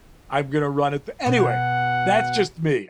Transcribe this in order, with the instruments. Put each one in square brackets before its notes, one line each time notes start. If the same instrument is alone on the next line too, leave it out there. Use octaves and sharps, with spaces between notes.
[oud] B2 [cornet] F#5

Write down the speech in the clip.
I'm going to run it. th- anyway, that's just me.